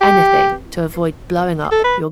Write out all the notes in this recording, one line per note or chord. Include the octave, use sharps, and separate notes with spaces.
G4
A4
B4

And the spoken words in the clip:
anything to avoid blowing up your